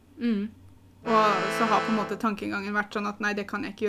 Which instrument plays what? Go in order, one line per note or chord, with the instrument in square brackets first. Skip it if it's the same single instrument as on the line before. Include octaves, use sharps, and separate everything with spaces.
[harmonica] E3 A3 C4